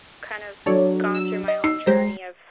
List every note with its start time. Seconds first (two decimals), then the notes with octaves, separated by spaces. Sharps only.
0.66 F#3 D4 A4 C#5 D5
1.15 E6
1.48 D#5
1.64 D#4 E6 C7
1.87 G#3 G4 C5 A#5